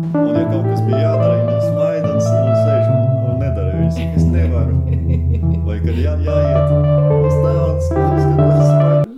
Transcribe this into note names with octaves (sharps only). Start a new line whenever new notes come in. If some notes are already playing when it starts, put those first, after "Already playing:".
Already playing: E3
D4
A2 E4
G4
A2
E5
C5
E3 D5
D5
E3
D5
A2 D5
E5
A2 E5
E5
C3
E2
E3
E2
C3
E2
E3
E2
D3 D5
E5
D5
D3
D5
C5
E2 A4
C5
E2
E4
D3 G4
E4
G4
D3 E5
D5
E5
D5